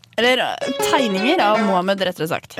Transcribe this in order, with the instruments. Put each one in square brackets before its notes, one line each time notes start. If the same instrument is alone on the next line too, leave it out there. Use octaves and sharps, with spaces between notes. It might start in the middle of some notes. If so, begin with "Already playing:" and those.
[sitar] C#5
G#4
C#5
F#4
E4
A3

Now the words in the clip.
Eller eh, tegninger av Mohammed, rettere sagt.